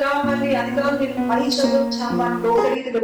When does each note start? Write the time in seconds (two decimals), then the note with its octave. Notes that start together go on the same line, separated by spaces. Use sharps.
0.23 A#2
0.71 B3
1.17 B3
1.63 A#3
2.10 F3
2.58 G#4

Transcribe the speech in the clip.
కావాలి అది కావాలి నేను పై చదువు చదవాలి లోకరీతిలో